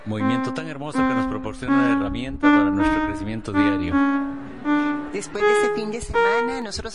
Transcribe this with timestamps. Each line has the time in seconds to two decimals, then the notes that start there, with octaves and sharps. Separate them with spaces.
0.20 C4
0.95 C4
1.68 C#4
2.43 D4
2.80 D#4
3.54 D4
3.92 C#4
4.65 D4
5.40 G#4
6.14 A#4